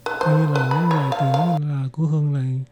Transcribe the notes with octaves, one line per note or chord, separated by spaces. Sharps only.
B4
C5
B4
B5
C#5
F5
F5